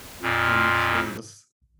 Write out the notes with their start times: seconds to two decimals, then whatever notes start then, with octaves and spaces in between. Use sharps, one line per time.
0.22 F2 A#2